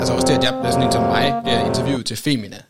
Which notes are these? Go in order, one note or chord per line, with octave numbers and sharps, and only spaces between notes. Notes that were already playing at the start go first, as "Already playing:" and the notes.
Already playing: F2 C3 F#3
C4
F2 C3 F#3 A#3
F2 C3 F#3 A#3
A3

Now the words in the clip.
Altså også det, at jeg, sådan en som mig, bliver interviewet til Femina.